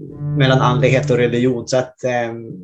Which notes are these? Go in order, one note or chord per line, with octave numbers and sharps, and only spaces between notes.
F#1 D3